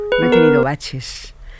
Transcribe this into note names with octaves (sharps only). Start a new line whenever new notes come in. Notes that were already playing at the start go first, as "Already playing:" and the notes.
Already playing: G#4
B4
B3
A#4